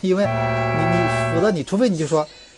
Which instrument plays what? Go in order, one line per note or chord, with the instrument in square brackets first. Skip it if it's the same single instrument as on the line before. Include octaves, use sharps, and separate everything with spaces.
[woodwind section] D2 G5 [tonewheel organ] A#2 [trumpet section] G3 C#5 E5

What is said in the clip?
因为。你你否则你除非你就说，